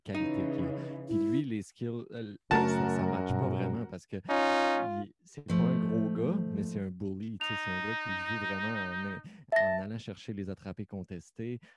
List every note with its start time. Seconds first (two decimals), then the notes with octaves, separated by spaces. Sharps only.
0.15 C#3 E3 D#4
1.09 E4
2.51 F#2 C#3 A3 F#4 A#4 A5
3.30 G2 B2
4.30 C#4 D#4 F4
5.48 G#2 F3 A3
7.41 D#4 F7
9.52 E5 A5 A#6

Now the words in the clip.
qualités qu'il a. Puis lui, les skills, euh, ça ne matche pas vraiment parce que c'est pas un gros gars, mais c'est un bully. C'est un gars qui joue vraiment en, en allant chercher les attrapés contestés,